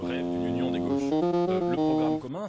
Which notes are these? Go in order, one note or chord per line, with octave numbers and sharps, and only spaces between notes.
F2
C#3
C#3
D#3
F3
F3
F#3
F3
D#3